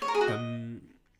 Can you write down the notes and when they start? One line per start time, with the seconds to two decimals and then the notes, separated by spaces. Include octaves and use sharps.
0.02 C#5
0.08 A#4
0.15 G#4
0.21 F#4
0.27 D#5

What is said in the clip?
Ähm,